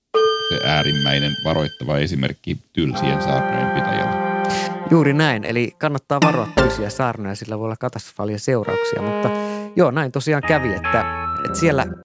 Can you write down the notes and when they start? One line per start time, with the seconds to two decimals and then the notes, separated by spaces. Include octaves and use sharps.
0.14 A4 G6
2.94 F3 G3 G5
6.22 E3 D4 D6 A6 D#7 E7
6.57 A1 G4 C5 A5 F6 A6
8.65 A#4
9.00 G#3
10.43 E2 D#4 G#4 A#6
10.84 A4 C#5 G#5 E6
11.35 C#2 G#2
11.49 E2 F3 G3